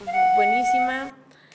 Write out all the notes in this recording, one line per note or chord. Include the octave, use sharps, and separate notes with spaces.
F5
F#5